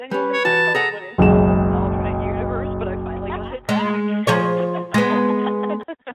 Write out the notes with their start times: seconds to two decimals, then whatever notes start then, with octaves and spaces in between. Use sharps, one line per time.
0.11 G3 C#4 B4
0.33 C#5
0.45 E3 F#4 A5
0.75 G#4 A4 F#5 A#5
1.18 F#1 B1 G#3 E7
3.69 G#3
4.27 F3 G#4 C#5
4.94 G#3 B3